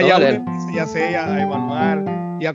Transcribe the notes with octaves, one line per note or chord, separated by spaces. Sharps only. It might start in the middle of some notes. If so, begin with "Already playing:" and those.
Already playing: F3
B3
F3
A3
E3 G5
G5
G3 F5
G5
B2 A5
F5
G3 G5
F3 F5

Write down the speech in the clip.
ya uno empieza ya sé, a, evaluar y a